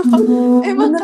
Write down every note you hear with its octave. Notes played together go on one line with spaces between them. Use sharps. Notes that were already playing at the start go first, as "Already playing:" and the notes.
B3
A#3
A4
B3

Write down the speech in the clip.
Emang Bener.